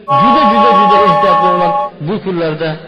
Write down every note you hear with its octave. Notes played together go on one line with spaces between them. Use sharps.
D5 G#5 C#6